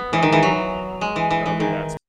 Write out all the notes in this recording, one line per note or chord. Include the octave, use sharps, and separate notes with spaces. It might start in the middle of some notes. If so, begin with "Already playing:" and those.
Already playing: B3
E3
D#3
E3
F#3
G#3
E3
E3
E3
D#3